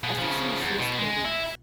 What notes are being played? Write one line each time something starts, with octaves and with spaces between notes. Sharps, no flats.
B2 G#4
C#3 F3
E2
B2
G#3
E4